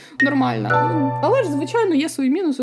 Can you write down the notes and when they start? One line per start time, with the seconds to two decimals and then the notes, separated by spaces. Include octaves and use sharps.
0.20 B2 A#6
0.70 B4 D5 A5 E6 F#6